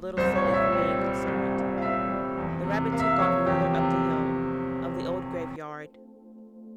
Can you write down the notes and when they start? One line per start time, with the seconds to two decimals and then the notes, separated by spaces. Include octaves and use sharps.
0.17 C2 C5
0.35 C#5
0.44 A#2
0.54 E5
0.72 C4
0.99 G3
1.27 C2
1.54 A#2
1.78 F5
1.82 C4 E5
2.09 G3
2.37 E2
2.64 C3
2.92 A#3 F5
3.00 E5
3.06 F5
3.19 F3 C#5
3.46 E2 G4
3.73 C3